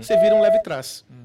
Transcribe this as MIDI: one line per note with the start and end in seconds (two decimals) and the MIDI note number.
0.10 0.59 76